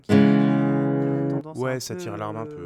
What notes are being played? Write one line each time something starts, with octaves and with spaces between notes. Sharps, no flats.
C#3 E3 G#3 B3